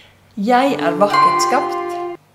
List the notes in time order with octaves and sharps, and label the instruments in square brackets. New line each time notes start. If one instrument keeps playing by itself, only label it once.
[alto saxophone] D3
[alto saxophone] F4 [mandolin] G4 C6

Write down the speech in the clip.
Jeg er vakkert skapt.